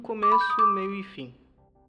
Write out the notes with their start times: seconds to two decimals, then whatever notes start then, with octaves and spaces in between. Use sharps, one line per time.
0.23 D6
0.32 B5
0.41 G6
0.50 D#6
0.59 D6